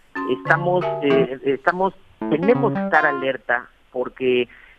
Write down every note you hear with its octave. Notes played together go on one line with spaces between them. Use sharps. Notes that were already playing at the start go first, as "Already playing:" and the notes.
C#4 F#4 C6
D3 D5 A5 C#6
F#4 G4 A#4 E5 G#5 A5
E3 F3 A#3 E4 A4 E5
A2
C#4
C#3
G3
F4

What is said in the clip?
estamos, eh, estamos, tenemos que estar alerta porque eh,